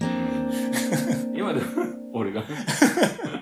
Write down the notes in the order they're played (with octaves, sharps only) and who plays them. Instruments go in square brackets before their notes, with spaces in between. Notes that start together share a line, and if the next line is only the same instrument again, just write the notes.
[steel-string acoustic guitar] A#3 C4 D4